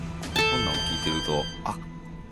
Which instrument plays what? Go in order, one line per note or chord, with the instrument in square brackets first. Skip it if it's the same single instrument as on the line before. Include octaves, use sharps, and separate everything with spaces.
[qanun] A4 A5 [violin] G6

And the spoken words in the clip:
そんなの聞いてるとあ